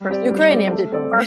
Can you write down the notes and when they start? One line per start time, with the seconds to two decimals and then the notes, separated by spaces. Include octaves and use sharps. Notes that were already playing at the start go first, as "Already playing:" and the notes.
Already playing: G3
0.09 C4 G4 D5
0.30 G3
0.51 C4 G4 D5
0.72 A3
0.92 C4 A4 D5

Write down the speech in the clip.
for Swedish Ukrainian people. people.